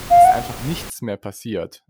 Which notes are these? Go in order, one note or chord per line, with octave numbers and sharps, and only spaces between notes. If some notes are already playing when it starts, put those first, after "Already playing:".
F5
F#5